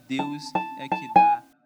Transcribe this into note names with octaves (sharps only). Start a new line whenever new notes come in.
A5
A5
A5
G#5